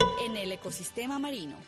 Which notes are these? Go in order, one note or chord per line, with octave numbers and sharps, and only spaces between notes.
B4